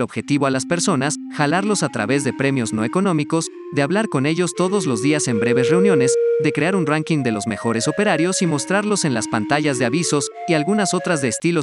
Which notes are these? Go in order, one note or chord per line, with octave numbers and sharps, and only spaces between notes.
C4
C#4
D#4
C#4
D#4
F4
F#4
F4
A4
F#4
A#4
F5
D#5
C#5
D#4
F#4
A4
F5
C#5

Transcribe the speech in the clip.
objetivo a las personas, jalarlos a través de premios no económicos, de hablar con ellos todos los días en breves reuniones, de crear un ranking de los mejores operarios y mostrarlos en las pantallas de avisos, y algunas otras de estilo